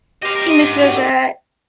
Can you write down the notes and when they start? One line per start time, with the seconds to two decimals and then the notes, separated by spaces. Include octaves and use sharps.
0.23 G4 C5 D#5 F5 C6
0.35 G3 A#4
0.49 F4 D#5
0.61 G#2
0.79 G3 F#4 D#5
0.94 A#3 D#4 A4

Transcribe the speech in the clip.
i myślę, że